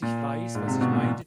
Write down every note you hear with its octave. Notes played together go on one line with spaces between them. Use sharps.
A#2
G#2
C3
B2
A#2